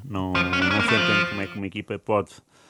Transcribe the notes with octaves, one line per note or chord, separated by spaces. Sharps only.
F3
C#4
D4
C#4
A#3
A3
F3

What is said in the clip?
Não, não se entende como é que uma equipa pode